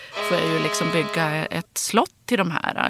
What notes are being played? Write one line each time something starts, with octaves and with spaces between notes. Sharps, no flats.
G#3 E5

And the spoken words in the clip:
får jag ju liksom bygga ett slott till de här.